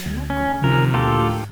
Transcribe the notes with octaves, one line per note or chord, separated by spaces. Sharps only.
D2
C#4
D#3 F3 A#4
D2 F4 G4 A4